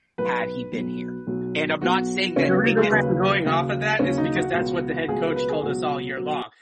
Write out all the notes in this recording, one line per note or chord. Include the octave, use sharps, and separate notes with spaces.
B1 B2 F#3 B4
B1 B2 F#3
B1 B2 F#3
B1 B2 F#3 F#4
D#2 C#3 F#3 C#4
B3
F#3
G#3
D#2 C#3 F#3 B4
D#2 C#3 F#3
D#2 C#3 F#3 C#4
D#4
F#4
C#2 B2 F#3
C#2 B2 F#3 G#4
B4
B4
G#4
C#2 B2 F#3 F#4
B2 F#3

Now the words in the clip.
had he been here. And I'm not saying that. The reason why I'm going off of that is because that's what the head coach told us all year long.